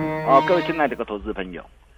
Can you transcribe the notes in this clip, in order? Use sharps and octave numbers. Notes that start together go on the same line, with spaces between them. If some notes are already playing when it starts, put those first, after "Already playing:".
Already playing: D#3
D#4